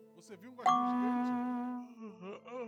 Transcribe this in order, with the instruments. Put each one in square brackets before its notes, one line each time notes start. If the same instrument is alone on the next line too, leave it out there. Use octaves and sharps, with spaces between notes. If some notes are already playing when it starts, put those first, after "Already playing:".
[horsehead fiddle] B3 [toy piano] F#5 C#6 D6